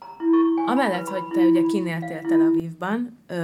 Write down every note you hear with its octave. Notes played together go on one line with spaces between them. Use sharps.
A#5
E4
C#6
G#5
B5
B4
B5
E4
B5
F5
E4